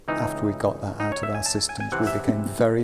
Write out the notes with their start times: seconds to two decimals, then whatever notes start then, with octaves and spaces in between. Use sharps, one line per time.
0.08 C#2 C#3 E3 C4 D#4
1.00 D#4
1.12 C#5
1.23 E5
1.35 G#5
1.46 A5
1.69 G#5
1.80 G#5
1.92 C3 E3 C4 F#5
2.07 E5